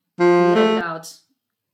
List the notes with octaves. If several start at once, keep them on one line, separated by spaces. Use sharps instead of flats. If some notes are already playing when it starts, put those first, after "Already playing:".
F3
A3